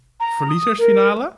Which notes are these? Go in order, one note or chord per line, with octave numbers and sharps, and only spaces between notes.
A#5
D#6
A#4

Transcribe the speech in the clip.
verliezersfinale.